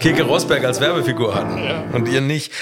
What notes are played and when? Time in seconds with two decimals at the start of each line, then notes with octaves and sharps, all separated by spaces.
0.04 C3 E3 A3 D4 F4 A4
0.69 G4
0.85 F4
1.02 E4
1.34 A1 G2 F3 A3
1.99 F4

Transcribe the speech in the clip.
Keke Rosberg als Werbefigur hatten. Ja. Und ihr nicht.